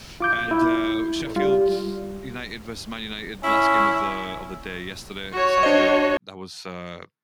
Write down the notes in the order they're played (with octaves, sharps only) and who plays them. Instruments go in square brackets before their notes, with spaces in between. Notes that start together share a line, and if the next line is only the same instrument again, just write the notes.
[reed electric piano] F4 D6 G6
E4
[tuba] G3 [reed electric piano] F4
[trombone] C#4 [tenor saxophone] E4
[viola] F#4 C#5
[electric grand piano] D4 C5 D#5